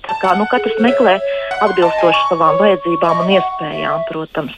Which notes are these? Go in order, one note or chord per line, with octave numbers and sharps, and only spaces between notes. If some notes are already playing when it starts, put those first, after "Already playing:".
A5
F#5
G#4
A4
C5
C#5 E5
C#5
F#5
C6
D#5 A5
G#5
C#6
C#5
E5
D#5 C#6
E5
F#5
E5